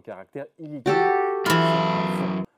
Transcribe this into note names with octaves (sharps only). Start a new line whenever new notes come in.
F#4 G4 A4
F#2 E3 F4 B5